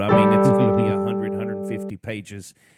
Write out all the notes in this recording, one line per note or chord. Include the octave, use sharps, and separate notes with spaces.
G3 G4 A4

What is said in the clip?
I mean, it's going to be 100, 150 pages.